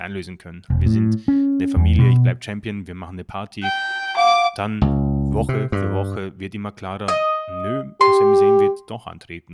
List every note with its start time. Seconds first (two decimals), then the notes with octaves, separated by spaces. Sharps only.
0.70 E1
0.86 A2
1.28 C#4
1.76 E2
1.99 B2
3.63 G5
4.17 F5 F#5 D6
4.81 C#2
5.49 C3
5.72 G2
7.08 D#5
8.01 G4 C6